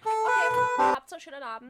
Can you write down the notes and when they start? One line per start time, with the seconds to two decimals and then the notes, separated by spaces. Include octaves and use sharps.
0.06 A4
0.28 B4
0.56 B4
0.78 C4 D4 G4